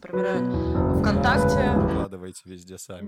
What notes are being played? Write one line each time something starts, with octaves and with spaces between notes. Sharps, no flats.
F#3 B4
B2
E2
F#1
E1
C#3
D2 B4
E1
A1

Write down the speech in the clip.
Проверяют Да, ВКонтакте. если вы выкладываете везде сами.